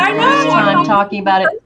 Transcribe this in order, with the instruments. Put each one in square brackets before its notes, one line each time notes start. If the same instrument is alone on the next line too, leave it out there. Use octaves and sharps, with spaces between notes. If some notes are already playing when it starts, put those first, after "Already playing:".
Already playing: [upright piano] C#3
[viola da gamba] D#3 D#4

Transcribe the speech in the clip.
I know. First time talking about it.